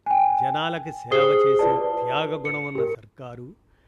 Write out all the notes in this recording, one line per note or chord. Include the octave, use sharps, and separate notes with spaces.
G5 G#5
G4 G#4 C5 D#6 C7 G7
F4 B4 D5 A5
C#7
G4 A#4